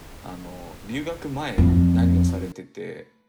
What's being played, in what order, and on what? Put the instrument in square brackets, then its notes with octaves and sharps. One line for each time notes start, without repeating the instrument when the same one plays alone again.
[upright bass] F2